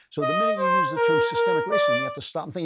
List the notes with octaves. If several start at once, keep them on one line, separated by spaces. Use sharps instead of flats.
D#5
C5
A#4
A#4
D5